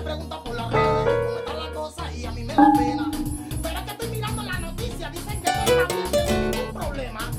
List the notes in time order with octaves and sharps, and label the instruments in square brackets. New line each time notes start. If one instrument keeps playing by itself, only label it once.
[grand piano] D2 A4 A5 D#6 B6
A#4 B4 C#5
[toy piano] D4 D#4
[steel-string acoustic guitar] D5 F#5 G5
D2 E4 B4
F3 F#3
D5
G#2 A3 F#4
A3